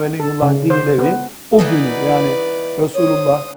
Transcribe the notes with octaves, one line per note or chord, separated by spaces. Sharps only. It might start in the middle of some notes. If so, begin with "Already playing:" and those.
A4
C#3
C5
B3
E3 B3 D#4 B4 D5
C5 C#5 D#6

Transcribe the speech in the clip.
Veliyullah Dihlevi o günü yani Resulullah